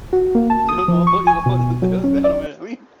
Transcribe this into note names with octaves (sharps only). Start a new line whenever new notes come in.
F#4
A#3
A5
D#6
F3
C#6
G#5
B2
F#3
C#4
D5